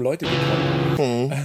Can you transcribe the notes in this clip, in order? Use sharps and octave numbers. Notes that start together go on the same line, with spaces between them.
C#2 E3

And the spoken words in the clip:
Leute gekommen, äh,